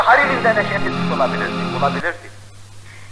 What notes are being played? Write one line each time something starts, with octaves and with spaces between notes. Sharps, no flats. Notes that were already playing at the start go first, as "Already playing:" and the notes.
C3 F3 G#3 D#6 F6
D#6 F6
D6 E6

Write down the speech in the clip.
hariminde neşet etmiş olabilirdi, olabilirdi.